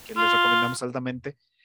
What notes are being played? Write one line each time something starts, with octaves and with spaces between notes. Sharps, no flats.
F4